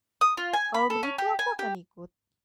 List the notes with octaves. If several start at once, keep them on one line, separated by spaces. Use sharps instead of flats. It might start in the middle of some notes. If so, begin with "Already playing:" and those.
D#6
F4
G#5
B5
A4
C#4
G4
G#5
G4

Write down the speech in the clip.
Kalau begitu aku akan ikut.